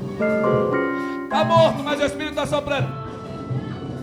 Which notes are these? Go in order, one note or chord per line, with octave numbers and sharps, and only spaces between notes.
A3 A4 D#5 F6 C7
F#4 G#4 B4 C5 C6 D6
C#4 F4 C6 F6 A#6 C#7
A3 E5 G5 C6 G#6
C#4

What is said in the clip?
Está morto, mas o Espírito está soprando.